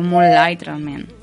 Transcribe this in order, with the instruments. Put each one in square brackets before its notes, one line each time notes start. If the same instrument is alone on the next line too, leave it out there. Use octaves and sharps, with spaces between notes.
[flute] F5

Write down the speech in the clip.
molt light, realment.